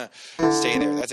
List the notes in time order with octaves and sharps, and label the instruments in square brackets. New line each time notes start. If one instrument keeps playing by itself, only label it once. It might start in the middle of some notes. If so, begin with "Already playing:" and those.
[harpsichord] E3
[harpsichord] D3 [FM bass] E4
[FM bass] C4
D4